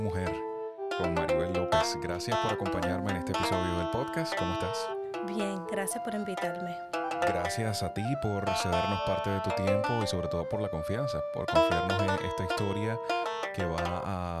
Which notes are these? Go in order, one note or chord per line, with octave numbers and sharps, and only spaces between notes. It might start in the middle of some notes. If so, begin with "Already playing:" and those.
Already playing: A4
E4
G4
F4
E4
D4
C4 F4
C4
A3
A#3 F4
A3
G3 G4
F4
E3 E4
D4
F3 C4
G3 C4
A3 E4
A#3
A3
G3
A3 E4
A#4
G4
E3 F4
E3
A4
F5
G3
F3
E3 F5
G5
E3 F5
F3
E3
G3
G5
F5
E5
F5
A3
A#3
A3
D5
E5
A#3 D5
C4
D4
C4
C5
D5
F4
E4 A#4
F4
F4
E4
D4
E4
F4
E4
F4
A3
G3
F3 C5
F3
G3